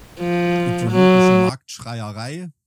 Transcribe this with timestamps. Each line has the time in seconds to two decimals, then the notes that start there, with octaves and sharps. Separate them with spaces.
0.20 F3
0.91 F#3